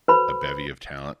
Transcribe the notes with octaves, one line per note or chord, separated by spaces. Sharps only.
F#4 A4 B4 C5 B5